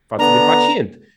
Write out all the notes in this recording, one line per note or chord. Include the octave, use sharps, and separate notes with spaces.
D3 B3 D4 A#5